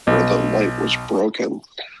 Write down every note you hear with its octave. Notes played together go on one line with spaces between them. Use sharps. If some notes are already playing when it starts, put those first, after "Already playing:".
B1